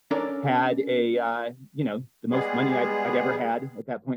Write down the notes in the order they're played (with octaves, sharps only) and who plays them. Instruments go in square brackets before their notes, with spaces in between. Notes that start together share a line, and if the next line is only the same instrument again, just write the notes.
[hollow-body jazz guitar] C#4 D4 A4 A#4 D5
[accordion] G3 G#3 B3 G#4